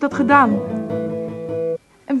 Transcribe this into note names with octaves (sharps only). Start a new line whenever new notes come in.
F#2 F#4
G2 D4
C#4
E3
B3
G2 A3
E3
E3
E3
E3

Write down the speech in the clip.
dat gedaan? En